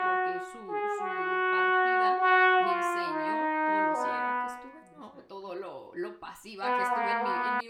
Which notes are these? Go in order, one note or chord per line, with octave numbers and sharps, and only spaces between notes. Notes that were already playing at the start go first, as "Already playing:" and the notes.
Already playing: F#4
G#4
F#4
F#4
F4
D#4
B3
B3
A#3
B3